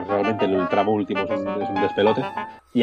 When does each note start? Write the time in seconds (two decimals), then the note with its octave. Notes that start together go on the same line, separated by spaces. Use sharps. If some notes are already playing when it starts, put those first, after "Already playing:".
Already playing: A5
0.09 C#4 G5
0.23 D4 F5
0.39 D#4 E5
0.54 C#4 D#5
0.69 D4
1.15 D4 D5
1.30 G#3 C#5
1.46 F#3 D5
1.61 G5
1.76 G#3 G#5
2.07 F#3 A5
2.22 G3
2.37 G#3 A5